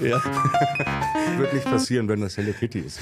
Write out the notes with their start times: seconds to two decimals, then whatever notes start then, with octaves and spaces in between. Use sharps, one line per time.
0.13 D#6
0.25 C#3
0.37 D6
0.54 F5
0.75 D#7
0.86 C#2
1.01 A5
1.15 D#4
1.27 F3
1.44 C#5
1.66 C4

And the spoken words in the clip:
Ja. Wird nicht passieren, wenn das Hello Kitty ist.